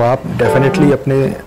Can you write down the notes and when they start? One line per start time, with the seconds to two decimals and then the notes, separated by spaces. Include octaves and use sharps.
0.45 F3 G3 F4 A4
0.74 D#3 F#3 D#4 F#4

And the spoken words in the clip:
आप डेफिनेटली अपने